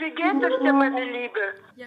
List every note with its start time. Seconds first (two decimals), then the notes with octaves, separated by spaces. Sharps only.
0.22 D#4
0.31 C#4
0.41 B4
0.50 C5
0.60 C#4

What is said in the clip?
Wie geht es dir, meine Liebe?